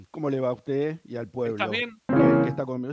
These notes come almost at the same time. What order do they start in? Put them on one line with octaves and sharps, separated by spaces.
C4 C#3 E3 C#4 A#3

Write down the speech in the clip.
¿Cómo le va a usted y al pueblo? ¿Estás bien? Que, que está conmigo.